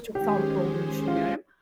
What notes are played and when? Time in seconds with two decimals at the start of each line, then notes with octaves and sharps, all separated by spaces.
0.15 D#3 G#3 C#4 G4 G#4 C5
1.08 F4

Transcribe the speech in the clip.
çok sağlıklı olduğunu düşünmüyorum.